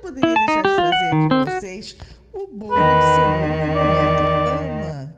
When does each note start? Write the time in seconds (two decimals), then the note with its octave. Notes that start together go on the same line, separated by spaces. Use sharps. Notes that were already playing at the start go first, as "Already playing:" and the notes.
0.23 E4
0.36 A5
0.48 D#4
0.65 G4
0.78 F4
0.92 F#5
1.12 D#3
1.31 C4
1.47 F#4
2.71 E2 D#3 B4
3.76 D5